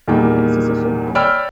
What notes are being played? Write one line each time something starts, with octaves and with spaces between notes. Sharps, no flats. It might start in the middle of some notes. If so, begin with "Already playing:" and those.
E2 A#2 D#3 G3 A#3
C#5 D5 G5 B5 E6 F6